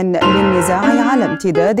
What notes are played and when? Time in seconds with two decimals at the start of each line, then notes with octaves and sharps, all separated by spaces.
0.21 F1 G#2 C6 F7
0.82 C#4 D4
1.55 G#4